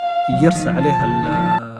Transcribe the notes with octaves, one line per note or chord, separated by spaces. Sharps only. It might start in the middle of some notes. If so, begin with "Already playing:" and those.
Already playing: F5
F#3
F3
D#3
F3
F3 A5
C#3
D#3 A5
F3